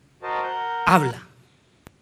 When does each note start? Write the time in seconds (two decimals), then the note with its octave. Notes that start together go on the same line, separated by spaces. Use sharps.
0.23 F#4 A#4 C5 D#5 A5
0.43 A#4 F#5 G6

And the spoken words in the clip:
habla.